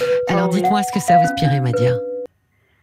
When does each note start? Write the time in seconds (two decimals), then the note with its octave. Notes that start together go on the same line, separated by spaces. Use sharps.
0.01 B4
0.27 G5
0.64 F#5
0.93 B5
1.08 F5
1.24 C#4
1.44 D4
1.73 B4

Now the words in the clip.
Alors Oh oui. dites-moi ce que ça vous inspirait, Madia.